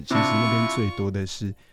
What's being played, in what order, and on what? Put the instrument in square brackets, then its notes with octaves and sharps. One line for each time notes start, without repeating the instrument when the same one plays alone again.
[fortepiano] C3 D4 [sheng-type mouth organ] E4 [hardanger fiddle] F4 C#6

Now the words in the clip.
其实那边最多的是